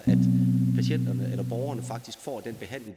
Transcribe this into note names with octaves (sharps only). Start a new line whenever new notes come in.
B2 F#3 B3 C4